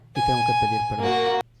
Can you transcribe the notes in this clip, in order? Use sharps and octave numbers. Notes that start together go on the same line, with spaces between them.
G#5
A#3 F#4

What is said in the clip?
y tengo que pedir perdón.